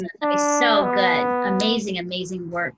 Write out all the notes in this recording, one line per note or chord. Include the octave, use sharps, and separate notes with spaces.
D4
B3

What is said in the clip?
Mm-hmm. That is so good. Amazing, amazing work.